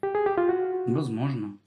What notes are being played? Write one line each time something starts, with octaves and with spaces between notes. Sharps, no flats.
G4
G#4
G4
F4
F#4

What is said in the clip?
возможно.